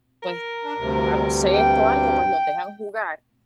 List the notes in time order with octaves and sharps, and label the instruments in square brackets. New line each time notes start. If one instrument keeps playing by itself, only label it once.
[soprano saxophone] A#4
[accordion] D4
D2 G2 C3
[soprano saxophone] G5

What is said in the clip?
pues en baloncesto o algo, pues los dejan jugar